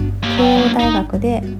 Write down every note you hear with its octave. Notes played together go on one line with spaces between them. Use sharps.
A#3 G4
F#3 G5
F#3 A#3
D#4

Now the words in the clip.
慶応大学で